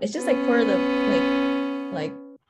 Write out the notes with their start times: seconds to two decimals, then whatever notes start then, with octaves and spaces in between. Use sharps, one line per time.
0.17 B3 C#4